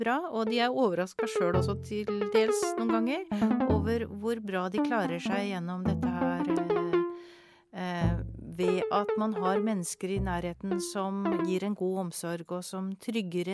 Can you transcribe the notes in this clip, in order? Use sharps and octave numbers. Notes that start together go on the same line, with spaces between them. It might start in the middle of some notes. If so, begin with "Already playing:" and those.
A4
A4
G#4
F2 C3 F3 A4
G#4
G#4
A4
G#4
F4
F4
E4
G#3
A3
B3
C4
F2 E3 D4
D4
C4
A3
B3
F2 E3 A3
B3
C4
D4
E4
F4
G#4
F4
F4
B1 A2 F3
A4
G#4
A4
G#4
A4
G#4
A4
G#4
C2 B2
F4
E4
F4
E4